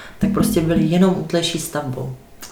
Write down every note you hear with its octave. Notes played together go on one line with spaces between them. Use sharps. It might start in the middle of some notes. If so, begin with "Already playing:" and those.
G#1 G3 A#3
G#3 B3
G#1
G3 A#3